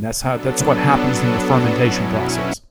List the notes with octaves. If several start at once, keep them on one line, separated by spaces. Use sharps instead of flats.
F#3 B3 D4 A4
B2 F#3 C#4 E4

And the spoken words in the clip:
That's how that's what happens in the fermentation process.